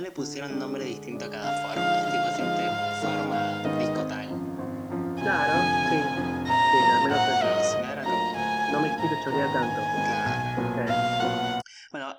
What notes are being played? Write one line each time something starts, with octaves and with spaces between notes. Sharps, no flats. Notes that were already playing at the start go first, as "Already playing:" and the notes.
D3
G#3 D4
D3
G#3 D4
D3 F5
F3 G#3 D#4 F5
D3 F5
F3 G#3 D#4 F5
G#2
D#3 G#3 B3 D#4
G#2 F5
D#3 G#3 B3 D#4 D#5
G#1
F#2 F3
G#1
F#2 F3
F1 G#5
F2 D3 F3
F1
F2 D3 F3
A#1 A#5
G#2 F#3 A#3 F4
A#1 F#5
G#2 F#3 A#3 F4 D#5
D2
D3 F#3 A#3 F4 A#5
D2 G#5
D3 F#3 A#3 F4
A#1 A#5
G#2 D#3 G#3 B3 A#5
A#1 G#5
G#2 D#3 G#3 B3
B1
A#2 F#3 B3
B1 F5
A#2 F#3 B3 F#5